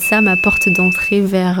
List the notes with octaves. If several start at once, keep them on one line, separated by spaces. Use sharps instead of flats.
E7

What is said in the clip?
ça ma porte d'entrée vers